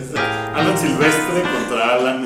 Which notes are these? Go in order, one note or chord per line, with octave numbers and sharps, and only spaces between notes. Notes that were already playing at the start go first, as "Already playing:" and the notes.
A2 G4 G#4 A#4 F5 A#5
A#2 D#3 A#3 C5 A#5
B3 D#4 F4 B4
D4 C5